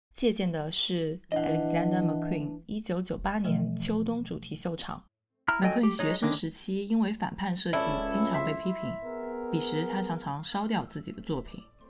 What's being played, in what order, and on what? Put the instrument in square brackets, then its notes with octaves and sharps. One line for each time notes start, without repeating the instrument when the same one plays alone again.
[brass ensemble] E3 [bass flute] D4 [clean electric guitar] D#5 F#5
[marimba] B2 E3 F3 A3
[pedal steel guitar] E4 A#5 F6
F#3 A4 D#5 G5 G#5
G4
G#3 D#4 C#5
D3 D#3 C#4 D4
[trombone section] C#2 [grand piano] C#4 A4 D5 [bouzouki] E4
[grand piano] E5 C6
[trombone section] B3 G#4 A#4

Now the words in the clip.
借鉴的是 Alexander McQueen 1998年秋冬主题秀场。McQueen 学生时期因为反叛设计经常被批评，彼时他常常烧掉自己的作品。